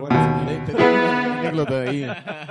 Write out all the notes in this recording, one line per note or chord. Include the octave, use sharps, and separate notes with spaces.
D#2 B2
B3 E4 G#4 B4